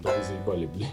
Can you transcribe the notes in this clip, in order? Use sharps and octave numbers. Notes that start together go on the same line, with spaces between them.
B3 C5 D5 E5 G#5